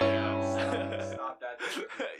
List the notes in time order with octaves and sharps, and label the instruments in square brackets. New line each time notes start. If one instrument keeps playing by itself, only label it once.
[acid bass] G2 [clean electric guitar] C#4 [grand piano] E4 [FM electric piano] C#5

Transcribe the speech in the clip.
Yeah. Stop, stop that.